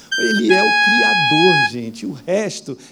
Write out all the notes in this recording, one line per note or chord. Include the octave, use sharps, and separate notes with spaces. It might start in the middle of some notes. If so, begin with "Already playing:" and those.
G6
G#5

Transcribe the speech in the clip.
ele é o Criador, gente. O resto